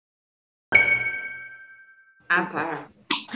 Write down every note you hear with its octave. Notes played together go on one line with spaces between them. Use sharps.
G6 C#7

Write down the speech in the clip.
Ah, tá.